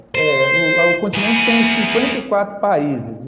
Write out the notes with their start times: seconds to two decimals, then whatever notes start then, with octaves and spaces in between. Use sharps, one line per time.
0.15 C5
1.13 B3 G#4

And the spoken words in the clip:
É, o, o, continente tem 54 países.